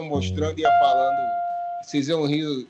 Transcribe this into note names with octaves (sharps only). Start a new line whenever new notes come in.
F#2
F5